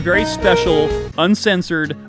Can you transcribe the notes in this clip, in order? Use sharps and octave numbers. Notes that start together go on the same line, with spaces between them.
D#4
A#4
G#4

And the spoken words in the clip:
very special, uncensored,